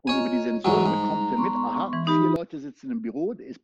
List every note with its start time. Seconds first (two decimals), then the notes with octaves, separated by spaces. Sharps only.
0.07 F4 C#5 D#5 G#5 A#5
0.65 E2 G#2 F#3 G#5 A#5 C#6
0.86 G#2 G3 D#4
1.37 B3 C6 C#6
1.93 E3
2.07 D#4 G4 B5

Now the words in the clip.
und über die Sensoren bekommt er mit, aha, vier Leute sitzen im Büro, der ist